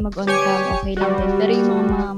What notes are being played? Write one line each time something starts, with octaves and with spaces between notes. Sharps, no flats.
G4 C#5 G#5 C#7
G3 F#4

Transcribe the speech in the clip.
mag-on cam, okay lang din. Pero yung mga, mga,